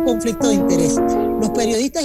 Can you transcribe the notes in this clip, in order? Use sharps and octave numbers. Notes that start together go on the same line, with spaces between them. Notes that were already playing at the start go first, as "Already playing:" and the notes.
Already playing: E4
C#4
A#3
F4
G#4
G#4